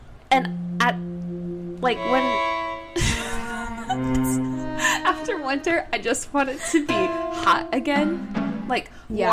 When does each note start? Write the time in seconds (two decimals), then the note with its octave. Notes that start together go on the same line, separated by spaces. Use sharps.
0.34 F3
1.94 E4 C#5
3.01 A#3
3.89 C3
4.53 D#4
6.89 E4 F4
7.96 G3 G#3 C4 F6
8.34 C#3 E3 F3 G3 A3 C#4